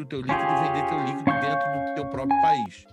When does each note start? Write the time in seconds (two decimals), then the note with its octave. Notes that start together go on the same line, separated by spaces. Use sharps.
0.29 C#4 F4 G4 G#4
1.27 C#4 F5 C#6 E6 G6
2.31 G#5